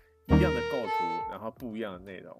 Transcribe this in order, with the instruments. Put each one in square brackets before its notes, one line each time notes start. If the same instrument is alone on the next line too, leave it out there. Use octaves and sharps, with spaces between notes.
[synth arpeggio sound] D#2 D#3 G3 A#3 D#4 [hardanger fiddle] A#4
[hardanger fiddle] A4